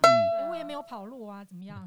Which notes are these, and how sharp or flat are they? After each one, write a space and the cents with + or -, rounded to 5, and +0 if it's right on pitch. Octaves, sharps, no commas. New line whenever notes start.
E5 +30